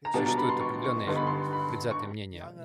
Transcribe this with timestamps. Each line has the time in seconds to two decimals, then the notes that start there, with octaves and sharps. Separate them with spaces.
0.05 A#5
0.14 B2 G3 B3 D4 F4 A5
0.26 A#5
0.38 B5
0.49 C6
0.61 C#6
0.84 C#6
1.07 G2 D3 G3 B3 D#4 C6
1.16 B5
1.27 C6
1.53 B5
1.91 C#6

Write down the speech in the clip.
Существуют определенные предвзятые мнения.